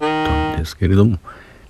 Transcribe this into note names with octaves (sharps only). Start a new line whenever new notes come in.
D#3